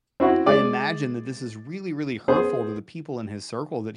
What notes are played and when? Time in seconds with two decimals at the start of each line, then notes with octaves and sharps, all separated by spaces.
0.20 C4 E4 F#4
0.46 G#3 D5
2.28 B3 G#4 C5